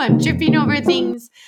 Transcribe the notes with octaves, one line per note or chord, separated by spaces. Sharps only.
C3 D#3 A#3
F2
C3 D#3 A#3
G#2
G#3 F4